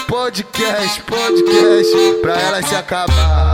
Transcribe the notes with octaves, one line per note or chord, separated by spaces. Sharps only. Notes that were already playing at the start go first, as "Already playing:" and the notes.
F4 A4